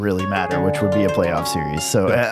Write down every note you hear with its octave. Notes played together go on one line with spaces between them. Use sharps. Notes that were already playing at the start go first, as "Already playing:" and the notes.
C#5
G#4
D3
D4
F4
C5
F#3
C#4
F5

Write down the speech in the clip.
really matter, which would be a playoff series. So, yeah.